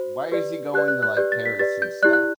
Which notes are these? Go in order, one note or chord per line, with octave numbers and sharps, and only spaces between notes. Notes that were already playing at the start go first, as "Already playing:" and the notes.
Already playing: F#4 C5
G4 B4 D5
G4 B4 D5 F#6
F#6
F#6
G4 B4 D5 G6
A6
B6
G4 B4 D5 A6
G6
E4 G4 D5 F#6
F#6